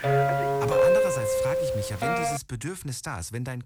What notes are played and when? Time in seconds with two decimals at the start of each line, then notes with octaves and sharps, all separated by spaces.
0.04 C#3
0.71 C5
2.02 A#3